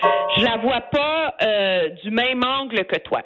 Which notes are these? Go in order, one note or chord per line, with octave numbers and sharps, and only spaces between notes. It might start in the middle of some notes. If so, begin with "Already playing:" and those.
G#4 C#5 D5 F5 A#5 C#6